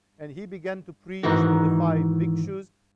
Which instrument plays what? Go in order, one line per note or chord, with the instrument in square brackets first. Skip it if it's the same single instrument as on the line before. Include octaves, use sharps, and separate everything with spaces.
[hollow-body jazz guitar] G#2 D#3 E3 F#4